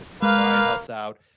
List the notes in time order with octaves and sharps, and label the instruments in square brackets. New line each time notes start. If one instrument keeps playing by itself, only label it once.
[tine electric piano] G#3 [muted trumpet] A#3 [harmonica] B4 F5